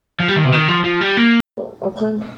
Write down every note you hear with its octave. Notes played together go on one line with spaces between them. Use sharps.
F3
G3
D#3
C3
D#3
F3
F3
G3
A#3